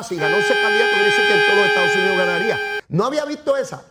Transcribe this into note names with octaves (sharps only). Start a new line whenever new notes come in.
G#4 G5